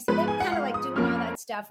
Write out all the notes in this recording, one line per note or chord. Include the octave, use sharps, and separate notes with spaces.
G#2 F3 G#3 B3 B4
G#5
F#5
F5
D#6
F2 F3 A#3 C#4 F6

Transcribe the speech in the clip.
So they were kind of like doing all that stuff.